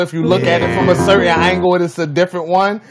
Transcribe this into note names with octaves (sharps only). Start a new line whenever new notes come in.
A#3
G3
F2
C3
F2
A#3
F2